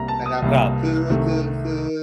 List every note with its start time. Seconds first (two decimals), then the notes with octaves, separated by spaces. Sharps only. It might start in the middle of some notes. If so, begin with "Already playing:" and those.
Already playing: C2 C3 G3 A#3 A#5
0.08 A5
0.26 D#6
0.42 C2 C3 G3 A#3
1.10 C2 C3 D#3 A3